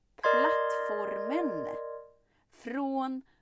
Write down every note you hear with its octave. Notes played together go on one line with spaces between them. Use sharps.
A#4 D5 D#5 C6 G#6